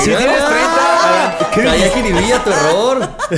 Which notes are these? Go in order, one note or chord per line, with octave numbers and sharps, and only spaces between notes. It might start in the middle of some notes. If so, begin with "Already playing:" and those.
Already playing: D5
E3
E3
C3
E3 D#5
E5
C3
E5
C3 F5
E5
E3
D#5
G#3 D#5
D5
C4
C#5
G#3 B4
B4
G#3 A#4
A4
B2 G#4
G4
C4
D#4